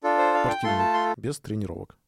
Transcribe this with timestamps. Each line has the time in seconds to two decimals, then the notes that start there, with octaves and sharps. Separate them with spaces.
0.03 D4 F4 A4
0.18 C5
0.34 F5
0.48 G5
0.63 A3 F4 A4 C6
0.79 A5
0.94 C6